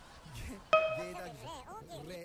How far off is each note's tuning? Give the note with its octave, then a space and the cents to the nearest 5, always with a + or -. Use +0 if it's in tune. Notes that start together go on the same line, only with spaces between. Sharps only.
D#5 +30